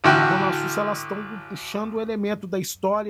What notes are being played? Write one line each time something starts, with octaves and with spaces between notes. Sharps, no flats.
A1 D3 F#4 G5